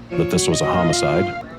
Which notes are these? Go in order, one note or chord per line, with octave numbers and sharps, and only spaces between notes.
F3 C#5
F#3
D#5
F#3
A#3
F4
F5